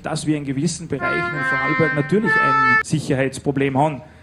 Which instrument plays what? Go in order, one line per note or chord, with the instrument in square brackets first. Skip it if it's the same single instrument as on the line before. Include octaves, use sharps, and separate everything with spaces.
[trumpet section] F4
C4
A4